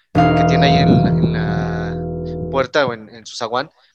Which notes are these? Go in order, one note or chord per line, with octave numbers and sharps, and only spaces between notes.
E1 D#4 F5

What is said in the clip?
y que tiene ahí en la, en la puerta o en, en su zaguán,